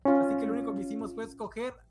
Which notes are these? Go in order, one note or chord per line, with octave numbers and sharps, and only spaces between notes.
C#4 F4